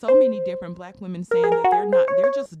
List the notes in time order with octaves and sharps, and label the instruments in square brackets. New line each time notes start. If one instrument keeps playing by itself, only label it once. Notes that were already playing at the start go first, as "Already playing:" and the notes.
[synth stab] C5
A#4
G#4
A#4
F#4
G#4
C5
C#5
C#5